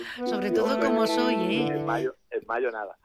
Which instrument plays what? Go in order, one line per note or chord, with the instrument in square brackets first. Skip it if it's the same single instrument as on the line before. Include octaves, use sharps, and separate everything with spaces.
[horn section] B3 [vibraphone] B4
[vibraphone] E5
[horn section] A3
[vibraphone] E4
[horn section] A3 [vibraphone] E4
[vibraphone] B4
[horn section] D3
[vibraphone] E5
G4